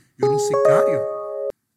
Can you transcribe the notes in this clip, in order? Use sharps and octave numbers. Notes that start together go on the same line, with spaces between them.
G#4
C#5
D#5